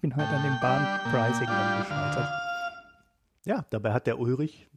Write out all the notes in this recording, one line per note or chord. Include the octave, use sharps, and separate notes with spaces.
A2 G5
G3 D4
A#2
G3 D4 F4
D2 F5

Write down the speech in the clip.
bin halt an dem Bahnpricing dann gescheitert. Ja, dabei hat der Ulrich